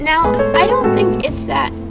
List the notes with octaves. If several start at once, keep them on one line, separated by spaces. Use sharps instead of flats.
A2 G#3 B3 G#4 B4
A4 C#5
A4 C#5
G#4 B4
A2 G#3 B3 F#4 A4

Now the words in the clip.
Now, I don't think it's that